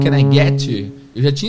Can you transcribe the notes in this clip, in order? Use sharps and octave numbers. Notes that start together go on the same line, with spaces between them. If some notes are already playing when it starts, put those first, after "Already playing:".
Already playing: C#3